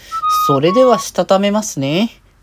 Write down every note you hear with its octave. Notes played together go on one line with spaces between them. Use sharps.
E6
D#6
C#6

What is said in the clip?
それではしたためますね。